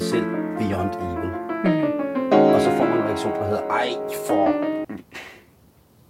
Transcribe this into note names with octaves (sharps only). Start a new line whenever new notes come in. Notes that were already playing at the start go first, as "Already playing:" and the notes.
Already playing: F3 A3 C#4
E4
D#4
F4
F4
F4
E4
F4
E4
D#4
D4
C#4
C4
D#3 G#3 C#4 D#4 F#4
E4
F4
E4
D#4
D4
D#4